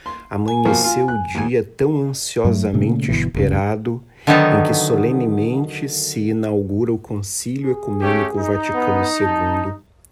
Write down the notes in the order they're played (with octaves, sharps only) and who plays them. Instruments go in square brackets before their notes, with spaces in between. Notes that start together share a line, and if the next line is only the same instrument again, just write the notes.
[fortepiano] C6
[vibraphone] G#5
[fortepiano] B2 F3 A#3
F4
F#6
D#2 G#5
[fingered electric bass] G2 F#3 G#3 A3
A#2 C#3 A3
G1 B2 E3
F1 C#2 C#3
[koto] D3 D#3 F#3 B3 D#4 A5
[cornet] G#4
[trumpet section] A3 C#4 G4
D#4
[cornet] B3
A5